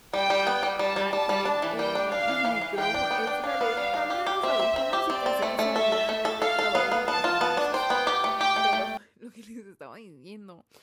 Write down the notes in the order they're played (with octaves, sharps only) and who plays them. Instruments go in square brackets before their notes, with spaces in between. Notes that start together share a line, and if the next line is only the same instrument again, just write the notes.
[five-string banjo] G3 [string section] G5
[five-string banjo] G3
B3
G3
[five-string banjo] G3 [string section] A5
[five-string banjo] G3
[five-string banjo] G3 [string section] A5
[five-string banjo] G3
D4
E3
[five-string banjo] G3 [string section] G5
[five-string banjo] D4
[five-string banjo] D4 [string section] F5
[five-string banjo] E3
E3
E3
[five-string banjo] E3 [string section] G5
[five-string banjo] D4
B3
D4
[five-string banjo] D4 [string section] F5
[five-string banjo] B3
G3
D4
G4
G4
[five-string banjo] C4 [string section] E5
[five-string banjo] C4
C4
G4
[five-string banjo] C4 [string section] D5
[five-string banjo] C4
A3
A3
[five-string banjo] A4 [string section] E5
[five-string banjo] A4
A3
A4
[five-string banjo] A4 [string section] F5
[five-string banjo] A4
B3
B3
[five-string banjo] B3 [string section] A5
[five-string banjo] F4
B3
D4
[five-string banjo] C5 [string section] G5
[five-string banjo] B3
G4
A3
[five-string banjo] G4 [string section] G5
[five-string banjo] A3
A3